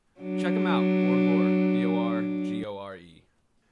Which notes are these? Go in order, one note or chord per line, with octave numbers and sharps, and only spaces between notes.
F#3 D4